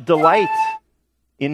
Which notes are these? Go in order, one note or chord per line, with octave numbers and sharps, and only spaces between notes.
F5
E6
A5